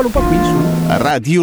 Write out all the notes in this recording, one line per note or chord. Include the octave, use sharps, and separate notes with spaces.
E3 A#3 D4 F4
G#2 B2 A3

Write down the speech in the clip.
Lumpa qui su. Radio